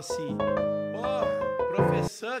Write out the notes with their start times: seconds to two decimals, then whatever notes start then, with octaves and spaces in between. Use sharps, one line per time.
0.10 B4
0.28 G#2 D#3
0.40 C#5
0.47 C5
0.57 D5
1.04 D5
1.22 C#5
1.41 C5
1.59 B4
1.78 F2 D3 F3 B4